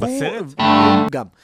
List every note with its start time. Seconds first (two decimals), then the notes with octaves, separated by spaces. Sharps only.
0.59 G2 D3 A3